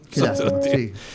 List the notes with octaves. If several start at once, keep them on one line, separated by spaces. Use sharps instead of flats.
C#4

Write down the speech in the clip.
Qué lástima, sí.